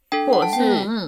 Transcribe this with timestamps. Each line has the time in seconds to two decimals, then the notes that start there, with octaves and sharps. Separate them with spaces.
0.12 D4 A4 G5
0.33 F#5
0.42 A5
0.53 G5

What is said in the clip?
或者是